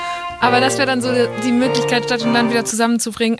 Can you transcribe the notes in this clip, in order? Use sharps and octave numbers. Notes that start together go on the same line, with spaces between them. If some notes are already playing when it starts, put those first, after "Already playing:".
Already playing: F4
A#2 F3 G4
A#2 F3
G#4
D3 F3 A#4
C3 D#3 G3 D5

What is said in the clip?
Aber das wäre dann so die- Möglichkeit, Stadt und Land wieder zusammenzubringen.